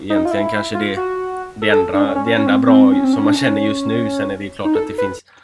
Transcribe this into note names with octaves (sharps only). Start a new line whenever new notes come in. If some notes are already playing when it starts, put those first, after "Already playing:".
D#4
F4
E4
F4
F#4
A4
A4
D4
C#4
C#4
C#4
C#4
C4
C4
C#4
C4
C#4
D4
C#4
D#4
A4
B4